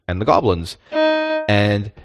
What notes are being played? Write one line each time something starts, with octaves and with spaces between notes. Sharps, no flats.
D#4